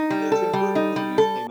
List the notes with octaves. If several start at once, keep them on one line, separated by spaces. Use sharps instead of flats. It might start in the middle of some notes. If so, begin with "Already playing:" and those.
Already playing: D#4
G3
A4
G3
D#4
G3
A4